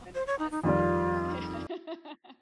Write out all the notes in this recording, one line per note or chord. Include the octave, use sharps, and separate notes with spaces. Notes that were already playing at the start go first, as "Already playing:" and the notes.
C5
C#5
D#4
D#4
F2 D#3 G3 F4